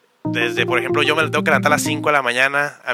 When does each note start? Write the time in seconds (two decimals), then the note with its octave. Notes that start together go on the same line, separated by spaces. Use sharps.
0.25 A#2 F3 D#4
0.41 F4
0.57 A#2 F3 G4
0.68 F4
0.79 G4
0.89 A#2 F3 F4
1.05 G4
1.21 A#2 F3 G4
1.37 G3
1.53 A#2 F3 G3
1.69 C4
1.85 A#2 F3 D#4